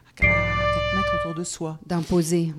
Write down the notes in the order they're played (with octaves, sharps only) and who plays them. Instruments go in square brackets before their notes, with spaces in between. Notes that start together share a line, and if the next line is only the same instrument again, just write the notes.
[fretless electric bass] B1 G#2 F3 [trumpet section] D5 [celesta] C7 D7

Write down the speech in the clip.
à 4 mètres autour de soi D'imposer.